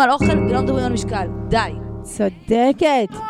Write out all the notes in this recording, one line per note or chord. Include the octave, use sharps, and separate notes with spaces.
D1 G#2 G3 C#7 E7